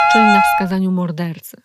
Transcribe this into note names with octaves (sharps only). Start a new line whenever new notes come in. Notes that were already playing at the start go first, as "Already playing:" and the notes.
Already playing: F5 G#5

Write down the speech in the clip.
czyli na wskazaniu mordercy.